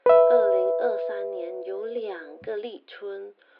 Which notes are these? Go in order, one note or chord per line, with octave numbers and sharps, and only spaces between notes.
B4 E5